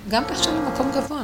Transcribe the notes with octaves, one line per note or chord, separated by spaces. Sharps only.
A2 F3 A#3 C#4 A4
F#4
F4